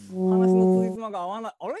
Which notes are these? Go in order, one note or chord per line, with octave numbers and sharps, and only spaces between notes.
F#3